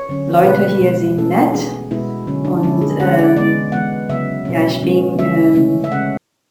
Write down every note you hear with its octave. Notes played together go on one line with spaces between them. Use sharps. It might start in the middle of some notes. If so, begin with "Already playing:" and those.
Already playing: C#5
D3 F#3 C#4
B2 G#3 B3 B4
B2 G#3 B3
B2 A3 C#4 A4
E3 B3 G#4
B2 G#3 B3 E4
D3 F#3 C#4
D4
D3 G#3 C#4 E4
G#4
D3 G#3 C#4 F#5
D5
D3 G#3 B3 D5
E3 G#3 B3 F#5
C#3 F#3 B3 E5
B2 F#3 C#4
E3 G#3 C#4
D3 G#3 C#4 E5
C#3 E3 A3 C#4
E5
C#3 G#3 C#4 F#5